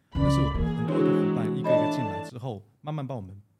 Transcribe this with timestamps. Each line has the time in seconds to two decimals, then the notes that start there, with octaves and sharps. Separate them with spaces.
0.15 C#2 C#4 D5 B5
0.54 E3 A#3 G#4
0.88 F#3 G#3 C4 D4 E4 C#5
1.64 A3 D4 C#5 D#5 A5 B5